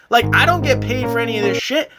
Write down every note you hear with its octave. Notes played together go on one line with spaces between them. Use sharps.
G#1 G#2 D#3
G#1 G#2 D#3
A#2 A#3 C#4 A#4
A#2 A#3 C#4 A#4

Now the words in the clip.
Like I don't get paid for any of this shit.